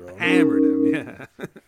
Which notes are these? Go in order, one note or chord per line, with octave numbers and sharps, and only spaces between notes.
C#4 D#4 A#4